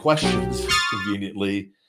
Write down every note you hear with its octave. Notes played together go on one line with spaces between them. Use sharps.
B1 F#3 G4
C6 C#6 D#6 F6 A6